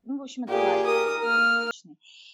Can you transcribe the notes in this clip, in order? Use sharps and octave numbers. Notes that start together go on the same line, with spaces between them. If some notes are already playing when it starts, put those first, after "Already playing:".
A#2 G4 G#4
A#4 D#6
A#3 F6